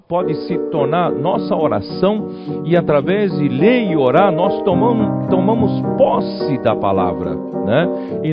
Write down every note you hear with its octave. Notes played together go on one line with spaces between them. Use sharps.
A#3 D4 F#4 A4
A#3 D4 F#4 A4
A#3 D4 F#4 A4
A#3 D4 F#4 A4
F#3 A#3 D4
F#3 A#3 D4
F#3 A#3 D4
F#3 A#3 D4
D3 F#3 A#3
D3 F#3 A#3
D3 F#3 A#3
D3 F#3 A#3
A3 D#4 G4 A#4 D#5
A3 D#4 G4 A#4 D#5
A3 D#4 G4 A#4 D#5
A3 D#4 G4 A#4 D#5
C3 G3 C4 D#4
C3 G3 C4 D#4
C3 G3 C4 D#4
C3 G3 C4 D#4
G3 A#3 D#4 F#4
G3 A#3 D#4 F#4
G3 A#3 D#4 F#4
G3 A#3 D#4 F#4
G3 C4 F#4 A#4 D5
G3 C4 F#4 A#4 D5
G3 C4 F#4 A#4 D5
G3 C4 F#4 A#4 D5
A2 F#3 A3